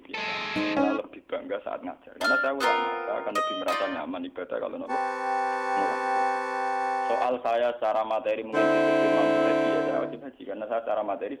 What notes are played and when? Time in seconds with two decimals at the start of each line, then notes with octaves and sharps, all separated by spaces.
0.14 G#3 A4
0.56 D#4 C5
0.77 C#4
2.21 D4 F6
2.60 B3 C4 F4 A#4
3.35 D#5
3.68 D#4 F4 D5
4.88 C4 G4 B4 A5 C#6
8.52 D3 C4 E4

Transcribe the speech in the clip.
biasa mawon. Saya lebih bangga saat ngajar karena saya ulama. Saya akan lebih merasa nyaman ibadah kalau nopo mulang. Soal saya secara materi mungkin ditekdir mampu haji ya saya wajib haji karena saya secara materi